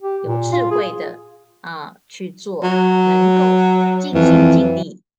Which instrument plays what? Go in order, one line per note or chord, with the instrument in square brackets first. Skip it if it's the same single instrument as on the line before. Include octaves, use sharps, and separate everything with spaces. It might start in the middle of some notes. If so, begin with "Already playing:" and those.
[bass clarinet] G4
A#2
F4
G#4
[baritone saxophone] F#3
[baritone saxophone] F2 [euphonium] E3